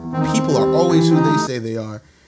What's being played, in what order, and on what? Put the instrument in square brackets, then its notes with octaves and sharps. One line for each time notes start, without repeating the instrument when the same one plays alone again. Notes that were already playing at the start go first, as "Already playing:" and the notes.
Already playing: [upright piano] E2
[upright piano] D#3 [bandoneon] C4
[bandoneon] D#4
C4
[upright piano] G3 [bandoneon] C4
[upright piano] E3
[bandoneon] C4
D#4
[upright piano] A3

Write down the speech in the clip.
People are always who they say they are.